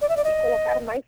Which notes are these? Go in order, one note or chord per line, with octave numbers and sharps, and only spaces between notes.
D5
E5
D5
D#5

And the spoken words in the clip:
e colocar mais